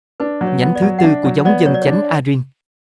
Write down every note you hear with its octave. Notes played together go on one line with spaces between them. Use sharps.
D4 B4
F#3
C#5
B3
D5
F#3
F#5
D4 E5
F#3 C#5
B3 D5
F#3 C#5
D5
C#5
D4